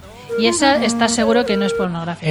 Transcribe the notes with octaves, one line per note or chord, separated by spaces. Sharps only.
A#4
F4
D#4
A#3
D#5
C#5
C#5
A#4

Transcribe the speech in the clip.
Y esa está seguro que no es pornográfica.